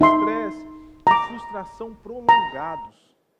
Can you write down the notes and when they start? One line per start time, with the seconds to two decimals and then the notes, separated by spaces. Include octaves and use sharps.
0.01 D#4 E5 C6
1.07 A#5 D6
2.29 A#5